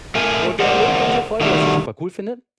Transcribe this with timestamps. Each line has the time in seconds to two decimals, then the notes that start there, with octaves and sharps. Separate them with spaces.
0.15 A3 A#4 G#5
0.60 G#4 A#4 C5 D5 F#5
1.41 D#3 F#3 G3 A3 D4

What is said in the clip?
Und der lobt unsere Folge, was ich super cool finde.